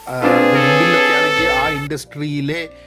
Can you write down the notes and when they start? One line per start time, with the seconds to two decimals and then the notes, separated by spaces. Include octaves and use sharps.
0.22 C4 D4 F4 G#4 B4 D5
0.56 A4 B4 C#5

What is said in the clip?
ഇപ്പോൾ ലിങ്ക്ഡിനിലൊക്കെ ആണെങ്കിൽ ആ ഇൻഡസ്ട്രിയിലെ